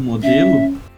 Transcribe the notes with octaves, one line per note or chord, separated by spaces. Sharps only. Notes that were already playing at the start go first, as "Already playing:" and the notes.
C#4 E5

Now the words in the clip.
modelo